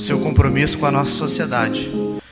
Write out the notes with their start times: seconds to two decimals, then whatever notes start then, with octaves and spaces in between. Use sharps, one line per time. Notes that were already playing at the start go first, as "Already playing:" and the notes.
Already playing: G#2
0.08 F3 G#3 C4 G4
0.27 A#2
0.45 G3 A#3 F4
0.64 D#3
0.82 G3 C#4 G4
1.02 A#2
1.20 F3 C4 F4 G#4
1.38 G#2
1.56 F3 C4 D#4
1.75 C#3
1.93 G#3 D#4 G#4